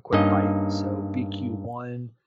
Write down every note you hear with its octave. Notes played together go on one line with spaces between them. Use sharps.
G2 A#3 C#4 D#4 D#5